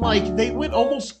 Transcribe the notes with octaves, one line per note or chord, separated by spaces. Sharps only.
D2
C#5